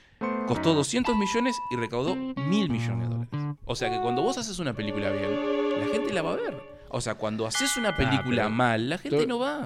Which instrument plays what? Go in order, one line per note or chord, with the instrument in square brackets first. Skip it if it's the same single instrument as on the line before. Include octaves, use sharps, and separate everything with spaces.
[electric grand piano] A3 B3 C5 C6 C#7
F#2 D#4 B6
[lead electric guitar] A5 B5
C4
C#4
A#2
D3
[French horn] F#4
[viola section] D4 G#4 C#5 D5
[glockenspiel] G#5 D6 F#6 B6 C7 G7